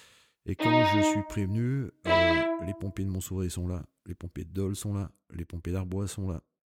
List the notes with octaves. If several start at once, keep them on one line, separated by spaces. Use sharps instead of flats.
D#4
E4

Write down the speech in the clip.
et quand je suis prévenu, euh, les pompiers de Montsouris sont là, les pompiers de Dole sont là, les pompiers d'Arbois sont là